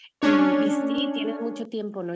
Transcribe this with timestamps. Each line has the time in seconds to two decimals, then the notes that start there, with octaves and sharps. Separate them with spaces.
0.22 C#4 D4 C#5